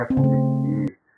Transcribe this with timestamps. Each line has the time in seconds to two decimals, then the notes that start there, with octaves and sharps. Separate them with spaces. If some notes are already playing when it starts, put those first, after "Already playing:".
0.10 C4
0.17 C#3
0.24 A3